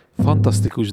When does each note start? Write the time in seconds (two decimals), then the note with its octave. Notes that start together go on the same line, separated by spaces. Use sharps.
0.19 G#2 F#3 B3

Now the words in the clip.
fantasztikus